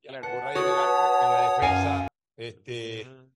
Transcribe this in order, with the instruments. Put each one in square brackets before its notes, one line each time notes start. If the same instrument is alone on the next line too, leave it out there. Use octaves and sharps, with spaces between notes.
[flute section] B4 A5 [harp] F#5
[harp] F#4 [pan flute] A4 [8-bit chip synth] C#5 D#6
[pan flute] F#5
[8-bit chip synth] F#2 [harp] F5 G#5